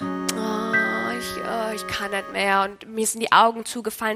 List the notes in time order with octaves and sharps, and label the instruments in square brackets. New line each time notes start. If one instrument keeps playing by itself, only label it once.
[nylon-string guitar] F#3 C#4 [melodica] G#4 C#5 D#5
[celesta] G6 B6